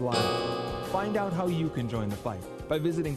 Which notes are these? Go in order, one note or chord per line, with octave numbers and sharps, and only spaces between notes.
B1 A#2 F#4 D#6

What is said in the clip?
lives. Find out how you can join the fight by visiting